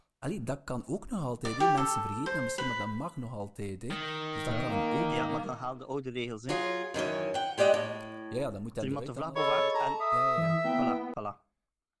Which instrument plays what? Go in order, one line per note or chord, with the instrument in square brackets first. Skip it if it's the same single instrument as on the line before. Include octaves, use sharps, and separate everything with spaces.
[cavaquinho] D5
G4
A4
C5
B4
[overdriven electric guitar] D#3
[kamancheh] A#3
[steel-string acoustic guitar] F#3 F4 G#4
F#2 D#3 E3 C#4
F#5 G5
G#3 G4 D5 D#5 F#5
A2
[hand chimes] G#4 D#5 B5 [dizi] A4 [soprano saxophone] C#5
[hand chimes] A4 [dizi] A5 [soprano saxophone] A#5
[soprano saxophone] E5 [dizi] D#6
[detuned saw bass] E3
[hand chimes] A#3 E4 [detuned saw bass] B3 [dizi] G5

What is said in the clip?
Allee, dat kan ook nog altijd, hè. Mensen vergeten dat misschien, maar dat mag nog altijd, hè. Dus dat kan hem ook Ja, maar dan halen de oude regels, hè. Ja, ja, dan moet hij iemand de vlag bewaakt en... Ja, ja, ja. Voilà, voilà.